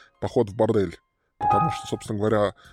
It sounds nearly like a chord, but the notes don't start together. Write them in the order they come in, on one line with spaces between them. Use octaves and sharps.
G#5 G5 D#6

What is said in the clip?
поход в бордель. Потому что, собственно говоря,